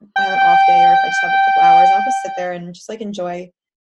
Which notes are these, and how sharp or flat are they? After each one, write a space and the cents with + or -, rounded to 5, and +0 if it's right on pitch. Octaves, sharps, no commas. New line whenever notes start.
G5 -10